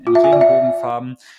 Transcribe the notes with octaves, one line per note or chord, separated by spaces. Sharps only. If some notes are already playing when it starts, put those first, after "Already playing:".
F4
E5
G#5
D5
E5